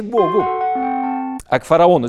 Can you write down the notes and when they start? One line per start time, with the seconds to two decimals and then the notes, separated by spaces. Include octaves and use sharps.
0.18 F#4 C6
0.39 F#5
0.47 A4
0.61 F#5
0.75 C4 F#5
0.83 G5
1.03 C4 A5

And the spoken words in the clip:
к Богу, а к фараону.